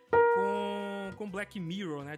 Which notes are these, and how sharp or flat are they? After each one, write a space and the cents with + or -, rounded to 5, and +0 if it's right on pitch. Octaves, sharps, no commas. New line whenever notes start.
A#4 +15